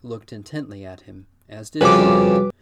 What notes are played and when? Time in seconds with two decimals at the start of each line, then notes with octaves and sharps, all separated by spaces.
1.81 F2 C#3 G3 F#4 B4 D6